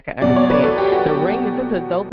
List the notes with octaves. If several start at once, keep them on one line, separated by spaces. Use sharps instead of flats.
E2 B2 F#3 D5
C#5
B4
A4
G4
F#4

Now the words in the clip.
can understand. The ring, if it's a dope